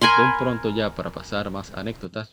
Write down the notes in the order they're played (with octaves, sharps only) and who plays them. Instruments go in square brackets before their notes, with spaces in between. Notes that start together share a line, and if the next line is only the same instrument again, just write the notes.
[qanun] A#4 G#5 B5 C6